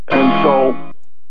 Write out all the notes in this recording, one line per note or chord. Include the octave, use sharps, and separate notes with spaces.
E3 G#3 C#4 F4